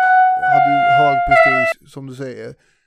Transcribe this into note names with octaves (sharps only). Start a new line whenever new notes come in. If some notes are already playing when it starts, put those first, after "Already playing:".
Already playing: F#5
F#5
F5
F5
E5